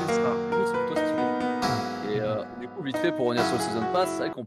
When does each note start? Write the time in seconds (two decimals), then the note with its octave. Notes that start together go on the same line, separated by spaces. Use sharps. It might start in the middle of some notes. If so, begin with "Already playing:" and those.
Already playing: F#2 D#3 F#3
0.08 A#3
0.52 A#4
0.74 B4
0.96 D#4
1.18 B3
1.40 B3
1.62 G#2 F#3 A#3 C#4 E4
2.94 D#4
3.37 F#2 C#3 F#3 C#4 E4
3.60 G#4
3.82 F#4
4.03 E4